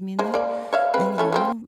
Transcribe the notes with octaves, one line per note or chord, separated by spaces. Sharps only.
G#3 A#3 C5
A#3 D5
C#5 E5 F5
G#3 C4 B4
E3 A3 C#4
F#3 A#3 C4